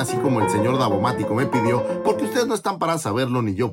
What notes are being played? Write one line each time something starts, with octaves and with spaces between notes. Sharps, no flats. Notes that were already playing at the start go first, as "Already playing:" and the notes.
Already playing: F3
F#4
A#2
C5
F#3 A#4
C5
A2
C#5
F#3 C5
A4
A2
C5
F3 C#5
A#4
A2 C#5
C5
F3 C5
C5
A2
A4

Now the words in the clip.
así como el señor Davomático me pidió, porque ustedes no están para saberlo ni yo